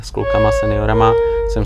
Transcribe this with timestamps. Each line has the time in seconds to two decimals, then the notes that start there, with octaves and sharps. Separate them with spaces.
0.22 C#5
0.89 A#4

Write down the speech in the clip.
s klukama, seniorama, jsem